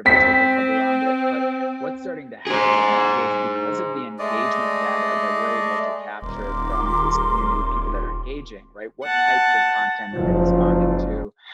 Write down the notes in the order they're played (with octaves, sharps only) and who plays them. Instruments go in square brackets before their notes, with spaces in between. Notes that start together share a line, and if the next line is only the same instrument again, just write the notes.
[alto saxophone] C4 [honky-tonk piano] B6
[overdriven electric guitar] G#4 C5
[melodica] G#3 A3 D5 D#5
[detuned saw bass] D#1 [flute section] A#4 C6 D6
[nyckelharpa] F#5 A5
[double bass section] F#1 G#2 [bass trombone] F3